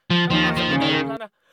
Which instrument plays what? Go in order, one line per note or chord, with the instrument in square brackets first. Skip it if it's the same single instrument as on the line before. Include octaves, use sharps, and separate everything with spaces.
[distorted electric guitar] F3
[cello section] D#2 D#3 [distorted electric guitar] F3
[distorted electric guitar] F3
[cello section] C#3
[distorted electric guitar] D#3